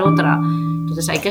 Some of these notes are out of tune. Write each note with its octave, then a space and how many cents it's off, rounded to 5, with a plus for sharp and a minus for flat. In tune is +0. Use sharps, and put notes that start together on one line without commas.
E3 -40 D4 -15 D6 -10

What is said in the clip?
otra. Entonces hay que